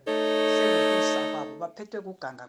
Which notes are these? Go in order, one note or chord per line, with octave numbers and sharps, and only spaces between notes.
A3 D#4 A4 C#5